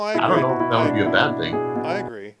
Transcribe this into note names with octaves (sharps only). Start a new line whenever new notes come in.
B2 E4
B2 E4
F#4
B2 E4
B2 D4
B2 E4
B2
B2 G#4
B2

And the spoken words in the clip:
I, agree. I don't know if that I would be a bad thing. I agree.